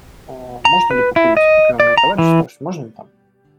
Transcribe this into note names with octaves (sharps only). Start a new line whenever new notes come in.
A#5
B4
E4
D#5
D5
A#5
E3